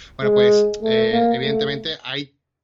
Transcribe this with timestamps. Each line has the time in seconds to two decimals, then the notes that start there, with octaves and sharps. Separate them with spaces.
0.23 G#3
0.82 A3
1.12 A#3
1.42 A3